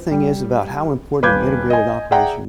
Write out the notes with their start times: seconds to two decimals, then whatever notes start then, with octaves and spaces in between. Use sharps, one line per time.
0.11 G3
1.23 D#1 B4 F5 D6 G6 G#6
1.70 D#5 G#5
2.11 G#4 D5 E5 F#5 G5 A#5